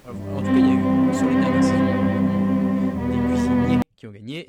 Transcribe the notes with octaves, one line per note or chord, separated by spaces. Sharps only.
G2 E3 G3
C4
C4
C4
E2 B2 G3 B3